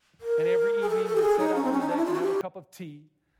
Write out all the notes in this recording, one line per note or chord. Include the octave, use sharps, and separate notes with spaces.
A#4
G#4
A4
A4
G4
G#4
D#4
C#4
C4
C#4
D#4
D4
E4
F4
F#4
G4